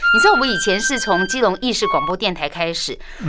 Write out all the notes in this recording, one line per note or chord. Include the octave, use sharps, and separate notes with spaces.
F6
G6
G6
C#6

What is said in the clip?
你知道我以前是从基隆意式广播电台开始，